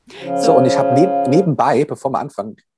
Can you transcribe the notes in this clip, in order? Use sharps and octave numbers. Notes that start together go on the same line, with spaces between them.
C#3 F3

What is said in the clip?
so. und ich habe neb nebenbei, bevor wir anfangen,